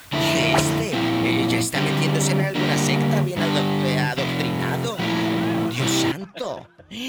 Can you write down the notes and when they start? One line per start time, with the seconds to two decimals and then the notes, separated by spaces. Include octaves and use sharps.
0.13 F2 D3 A3 E4
0.93 A#2 F3 C4 E4
1.75 D3 G3 C4
2.55 D3 G3 A#3 D4
3.36 G2 D3 G3 D4
4.18 C3 F3 C4
4.99 A#2 F3 A3 E4
5.79 C3 E3 G3 C4 E4